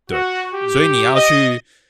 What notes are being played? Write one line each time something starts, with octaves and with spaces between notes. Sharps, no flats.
F#4
G4
D#5